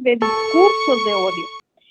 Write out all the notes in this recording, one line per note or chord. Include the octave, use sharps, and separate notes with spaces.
A4 C#6